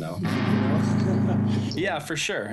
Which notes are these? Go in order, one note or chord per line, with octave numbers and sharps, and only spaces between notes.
G#2 C3